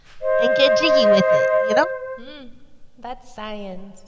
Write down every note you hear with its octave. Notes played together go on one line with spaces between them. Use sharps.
C5 D#5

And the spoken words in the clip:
and get jiggy with it, you know. Hmm, that's science.